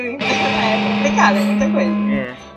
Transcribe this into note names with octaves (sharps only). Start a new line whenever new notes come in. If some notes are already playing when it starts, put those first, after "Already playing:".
G#3 A4 A#4 G5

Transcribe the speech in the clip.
Então é complicado, é muita coisa. É,